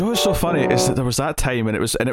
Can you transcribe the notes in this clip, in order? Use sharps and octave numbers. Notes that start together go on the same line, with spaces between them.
F#4 G4 A4 A#4 D5
F#2 B2 D3 F#3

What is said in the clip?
know what's so funny is that there was that time, and it was and it